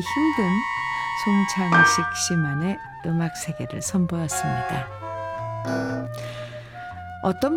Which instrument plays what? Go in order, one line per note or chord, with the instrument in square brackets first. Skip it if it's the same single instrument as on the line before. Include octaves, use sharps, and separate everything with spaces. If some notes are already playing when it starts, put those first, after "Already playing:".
[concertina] A#5 B5 C#6
[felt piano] D6 G6
[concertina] F#4 F5 G#5
E4
[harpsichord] C2 E3